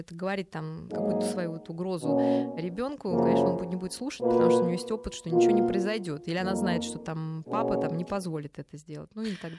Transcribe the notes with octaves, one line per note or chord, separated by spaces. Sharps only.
G#2 F#3 A#3 D#4 G#4
B2 A#3 C#4
F#2 C#3 F3 A#3
B2 A#3 F4 B4
B2 A#3 F4
F2 D#3 A#3
B2 A#3 C#4 G#4 C#5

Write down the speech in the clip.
это говорит там какую-то свою вот угрозу ребенку, конечно, он не будет слушать, потому что у него есть опыт, что ничего не произойдет, или она знает, что там папа там не позволит это сделать, ну и так